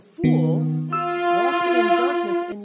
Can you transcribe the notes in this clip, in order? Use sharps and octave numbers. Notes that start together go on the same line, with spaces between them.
D#3 B3
F4 E6